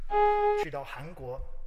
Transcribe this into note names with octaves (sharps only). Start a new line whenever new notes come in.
G#4